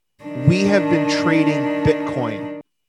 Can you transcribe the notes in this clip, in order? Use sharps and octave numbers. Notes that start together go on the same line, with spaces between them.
D#3 D4